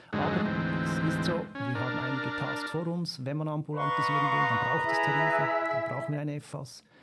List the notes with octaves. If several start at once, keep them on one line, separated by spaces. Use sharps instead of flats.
F2 G#2 D3 F#3 G#3
D2 G#2 E3 C4
C#4
D4 A#4
B4 D#5 F5 A#5 C6 C#6
E4 G#4 E5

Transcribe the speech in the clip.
Aber es ist so, wir haben einige Tasks vor uns. Wenn man ambulantisieren will, dann braucht es Tarife, dann brauchen wir ein EFAS.